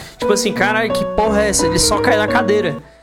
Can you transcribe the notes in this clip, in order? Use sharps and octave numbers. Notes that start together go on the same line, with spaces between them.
A#3 B4
B2
F#3 C#5
C#2
G#2 B4
A#4
G#2 A#4
B4
A#3 C#5
A#3